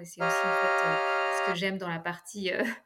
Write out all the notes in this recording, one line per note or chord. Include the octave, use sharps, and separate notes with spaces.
G4 C#5 D#5 F5 A#5 F6